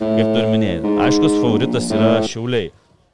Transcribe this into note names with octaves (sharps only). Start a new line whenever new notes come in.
A2
G#2
A#1
A2